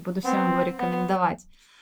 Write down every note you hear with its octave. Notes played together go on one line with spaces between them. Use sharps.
B3 C4
B3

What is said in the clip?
Буду всем его рекомендовать.